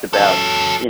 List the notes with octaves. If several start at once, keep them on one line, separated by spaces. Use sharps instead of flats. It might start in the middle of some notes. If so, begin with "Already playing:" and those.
F#3 A4